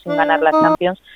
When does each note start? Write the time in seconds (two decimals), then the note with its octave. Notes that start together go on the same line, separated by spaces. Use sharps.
0.08 D4
0.53 D#4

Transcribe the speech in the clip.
sin ganar la Champions